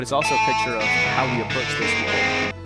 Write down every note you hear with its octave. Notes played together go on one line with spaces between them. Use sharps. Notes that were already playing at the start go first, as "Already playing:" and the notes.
E5 A5
E2 B3
C#2
D3
A#3 D#4
G#3 C4